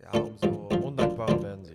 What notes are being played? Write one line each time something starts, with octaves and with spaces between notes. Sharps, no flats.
A#2 A3 D4 A4
A1 G2 F3
A1 G2 F3
D2 D3 F3 A#3 D4
D2 D3 F3 A#3 D4